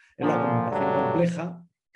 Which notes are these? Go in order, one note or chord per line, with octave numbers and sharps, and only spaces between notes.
A#2 D3 F3
G2 D3 F#3 A3 D4